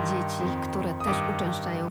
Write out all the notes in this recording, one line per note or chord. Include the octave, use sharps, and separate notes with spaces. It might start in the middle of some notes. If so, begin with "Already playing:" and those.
Already playing: G2 D#3 C6
F2 D#3
D#6
G2 D#3 D6